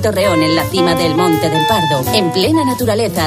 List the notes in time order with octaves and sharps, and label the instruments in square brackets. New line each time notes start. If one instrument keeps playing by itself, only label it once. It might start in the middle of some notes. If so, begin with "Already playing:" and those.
[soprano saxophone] C5
C4
G#4
A5
B3
B5